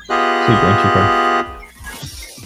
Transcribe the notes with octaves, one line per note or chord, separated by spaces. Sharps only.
B3 F4 G4 G#4 D#5 F#6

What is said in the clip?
Sí, Crunchyroll.